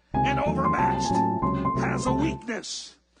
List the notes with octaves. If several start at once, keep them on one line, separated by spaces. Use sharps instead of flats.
C#2 C3 D#3 G#5
E2 D#3 F#3 A3
C6
C2 C3 F#3 A5
A5
G#5
A2 F#3 C#4 A5
C#2 C3 F#3 C#4 C6
C6
C2 C3 F#3 A3
C#2 C3 F#3 A3 A5